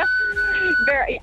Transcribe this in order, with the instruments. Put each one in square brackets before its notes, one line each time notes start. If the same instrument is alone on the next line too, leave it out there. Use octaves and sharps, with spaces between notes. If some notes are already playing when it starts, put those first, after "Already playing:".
Already playing: [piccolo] F#6
F#6